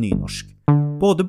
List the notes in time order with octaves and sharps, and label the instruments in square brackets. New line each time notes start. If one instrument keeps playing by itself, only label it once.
[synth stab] G1
D3